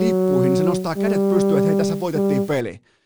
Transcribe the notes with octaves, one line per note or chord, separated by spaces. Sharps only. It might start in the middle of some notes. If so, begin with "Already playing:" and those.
Already playing: F#3
G3
G3